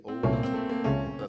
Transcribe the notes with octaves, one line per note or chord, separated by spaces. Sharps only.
C4
C2 A#2 A3 A#3 C#4
C4
C4
A3
A#3
C#2 C#3 A3 C#4